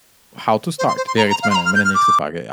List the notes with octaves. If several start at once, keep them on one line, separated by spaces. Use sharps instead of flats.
C5
C6
C5
C6
A#5
A#5
F5
C6
A#5
F6
G6
F6
D6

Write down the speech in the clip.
How to start wäre jetzt meine meine nächste Frage.